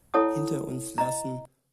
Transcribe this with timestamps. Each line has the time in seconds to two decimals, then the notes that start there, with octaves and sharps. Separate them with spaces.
0.14 E4 A4 C#5 F#5 A5 D#6
0.98 D#5 A#5